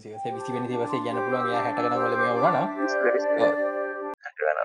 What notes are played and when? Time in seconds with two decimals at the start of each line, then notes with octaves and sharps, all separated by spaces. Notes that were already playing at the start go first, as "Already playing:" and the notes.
0.13 G5
0.27 G4 C5
0.40 A5
0.68 D4 A5
0.88 C6
1.09 G4 C5 D6
1.30 E6
1.50 D4 D6
1.78 E6
1.91 G4 C5
2.05 D6
2.33 D4 D6
2.60 E5
2.74 G4 C5
2.88 D5
3.16 D4
3.57 G4 C5
3.99 D4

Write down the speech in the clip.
සිවස විසිවනි දවස ගැන පුලන් ය හැටකනගල මේ වුණන